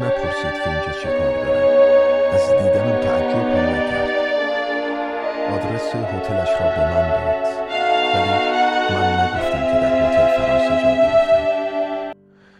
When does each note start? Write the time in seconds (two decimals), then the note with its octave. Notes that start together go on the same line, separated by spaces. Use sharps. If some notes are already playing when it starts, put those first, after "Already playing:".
Already playing: D4 G4 C#5
0.23 D5
1.05 B3 D#4 G#4 C#5
2.72 B3 D#4 G4 C#5
3.55 D5
4.38 A#3 D4 F4 G#4
5.21 D#5
6.04 C#4 F#4 A4 E5
7.70 B3 D#4 F#4 A4 F5
8.52 F#5
9.36 C4 F4 G#4 E5
11.02 D4 G4